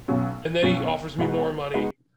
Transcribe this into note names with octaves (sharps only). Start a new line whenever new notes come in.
B1 B2 F#3 C#4
B1 B2 F#3 C#4
B2 G#3 B3 D#4 F#4
G#3 B3 D#4 F#4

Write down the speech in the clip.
and then he offers me more money,